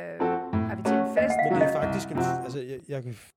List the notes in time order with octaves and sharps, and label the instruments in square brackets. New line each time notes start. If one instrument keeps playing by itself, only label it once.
[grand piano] F3 C4 F#4 A4
A2
A3 C#4 F#4
[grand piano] D#2 [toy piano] D#5
[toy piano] F#5
F5
[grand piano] C#3 F#3
[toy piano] D#5
[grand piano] C2
C3 F3 C4 F#4